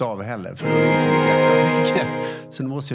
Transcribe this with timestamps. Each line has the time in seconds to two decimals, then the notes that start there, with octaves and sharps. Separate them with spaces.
0.61 D#3 B3 G#4 A#4 C5